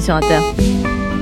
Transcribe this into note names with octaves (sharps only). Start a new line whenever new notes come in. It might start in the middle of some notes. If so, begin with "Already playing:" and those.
G#4